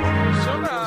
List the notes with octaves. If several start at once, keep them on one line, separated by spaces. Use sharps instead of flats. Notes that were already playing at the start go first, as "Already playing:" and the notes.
Already playing: F#2 D#3 G#3 D#4